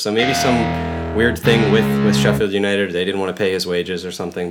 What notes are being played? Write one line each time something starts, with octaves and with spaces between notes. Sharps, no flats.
E2 F5
C#2 G#3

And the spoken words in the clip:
So maybe some weird thing with with Sheffield United. They didn't want to pay his wages or something.